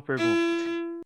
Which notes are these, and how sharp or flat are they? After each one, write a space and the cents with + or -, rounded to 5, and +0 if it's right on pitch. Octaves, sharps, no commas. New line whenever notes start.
E4 +40